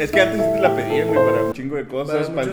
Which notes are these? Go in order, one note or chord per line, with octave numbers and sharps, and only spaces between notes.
A2 E5
A3 E5
A2 G4
A2 A4
A4
A2 C5